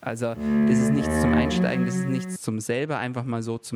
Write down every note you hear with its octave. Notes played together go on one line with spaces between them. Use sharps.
D2
D#2
F#3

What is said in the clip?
Also das ist nichts zum Einsteigen, das ist nichts zum selber einfach mal so zu